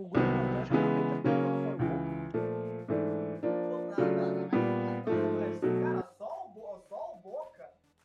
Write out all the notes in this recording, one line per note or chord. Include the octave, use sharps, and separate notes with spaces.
C2 C3 D#3 F#3 B3
C#3 E3 G#3 B3
C#3 F#3 A#3 C#4
C#2 C#3 E3
A#2 F3 A3
G#2 E3 A3 D4
F3 A#3 D4
C#3 F#3 A3 D4 F4
A#2 G3 B3
G#2 F3 A3
B2 F#3 A3